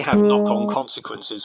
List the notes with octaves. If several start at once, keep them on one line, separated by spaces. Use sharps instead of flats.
G#3